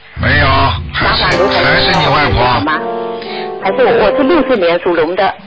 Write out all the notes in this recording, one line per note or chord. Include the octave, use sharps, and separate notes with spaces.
D#1 F2 B3
C#2
G2 G3 C4 D4
G4
D3 F#3 A3 A#3 F4 A#4
E3 G#3 A3 F#4 G4
G#1 C#2 G2 C#3 G3 B4
B1 B2 D3 C4 C5